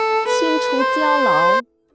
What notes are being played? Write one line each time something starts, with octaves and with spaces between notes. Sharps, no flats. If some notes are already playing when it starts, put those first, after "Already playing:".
Already playing: A4
B4
C5